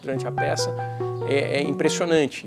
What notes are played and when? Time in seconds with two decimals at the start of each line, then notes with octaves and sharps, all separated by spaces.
0.12 C#3
0.17 C3 F#4
0.27 C#3
0.38 B2 G5
0.48 A#2
0.59 B4
0.79 G5
1.00 F#4
1.21 A#4
1.42 B2 D5
1.57 F3
1.65 F#4
1.71 F#3
1.84 F3 A#4